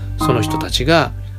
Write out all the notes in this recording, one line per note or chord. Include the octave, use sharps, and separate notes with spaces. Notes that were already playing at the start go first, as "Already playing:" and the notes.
D#3 C6 D#6
A#5 C#6